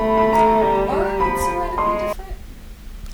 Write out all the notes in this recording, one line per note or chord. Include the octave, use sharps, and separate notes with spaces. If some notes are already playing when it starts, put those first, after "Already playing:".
Already playing: A3 B5
B5
A#5
A#5
G3 A#5
G3
F3 B5
G#3 C6